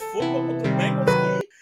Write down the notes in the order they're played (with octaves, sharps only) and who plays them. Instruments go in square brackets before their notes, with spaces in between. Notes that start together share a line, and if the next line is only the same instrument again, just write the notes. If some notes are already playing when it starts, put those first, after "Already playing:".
Already playing: [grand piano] A4
[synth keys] C3 E3 B3 E4
C3 D#3 G3 C4
[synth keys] C3 D#3 F#3 [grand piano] B4